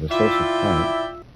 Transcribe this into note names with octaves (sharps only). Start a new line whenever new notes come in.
E4 F4 D5 E5 G5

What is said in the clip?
was so surprised.